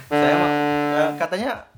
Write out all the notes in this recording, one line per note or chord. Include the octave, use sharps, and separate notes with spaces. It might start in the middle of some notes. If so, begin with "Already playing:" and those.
D3